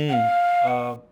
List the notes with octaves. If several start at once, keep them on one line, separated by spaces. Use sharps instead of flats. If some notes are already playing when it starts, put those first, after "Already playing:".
F#5
F5
F#5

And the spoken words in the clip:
Hmm. Uh,